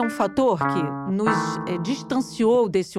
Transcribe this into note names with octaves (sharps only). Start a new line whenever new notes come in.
D4
C#3 C#4
D#3 E3 A3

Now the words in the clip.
é um fator que nos é, distanciou desse